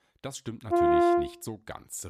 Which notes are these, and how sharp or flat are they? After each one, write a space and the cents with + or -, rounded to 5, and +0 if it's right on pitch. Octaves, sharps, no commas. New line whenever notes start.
F4 -10